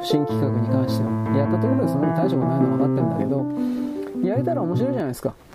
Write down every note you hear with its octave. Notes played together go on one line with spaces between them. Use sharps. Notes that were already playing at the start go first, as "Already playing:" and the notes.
Already playing: F4
A4
A2
A2
C4
A2
A2
A2
A2
C4
E3
E3
C3
E3
C3
C3
E3
C3
D4
B3
D4
G4
B3
B2
D4
B2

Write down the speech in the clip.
新企画に関しては。やったところでそんなの大したことないのは分かってるんだけど、やれたら面白いじゃないですか。